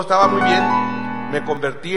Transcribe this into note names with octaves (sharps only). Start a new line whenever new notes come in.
B2 G#3 B3 D4 C#6
F#5
G#5
A5
B5